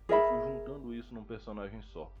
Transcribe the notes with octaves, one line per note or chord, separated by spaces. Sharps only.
G#4 A#4 E5 B5